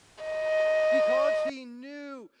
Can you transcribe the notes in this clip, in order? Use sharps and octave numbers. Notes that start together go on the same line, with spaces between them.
D#5